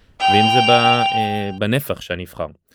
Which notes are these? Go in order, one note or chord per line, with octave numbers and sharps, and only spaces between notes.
G5 F7